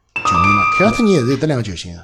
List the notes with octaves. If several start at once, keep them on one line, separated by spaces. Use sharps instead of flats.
E7
D#6
D6
D7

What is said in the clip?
球迷嘛。凯尔特人也是有得两个球星啊。